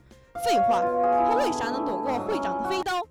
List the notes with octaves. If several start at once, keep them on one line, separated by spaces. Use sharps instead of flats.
F5
C#5
B2
F4
G#4
E4
D3
A3
G#2
F#3
C#4
F#4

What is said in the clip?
废话，他为啥能躲过会长的飞刀？